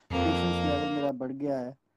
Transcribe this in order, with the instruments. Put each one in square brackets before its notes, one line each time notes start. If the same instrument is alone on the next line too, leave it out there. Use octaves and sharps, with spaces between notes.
[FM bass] F2 [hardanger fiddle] A#3